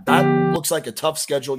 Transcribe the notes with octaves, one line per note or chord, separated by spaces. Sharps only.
D3 F3 B3 G4